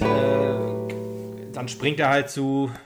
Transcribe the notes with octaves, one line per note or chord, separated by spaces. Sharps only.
A2 F#3 G4 B4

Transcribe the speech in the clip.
Äh, dann springt er halt zu.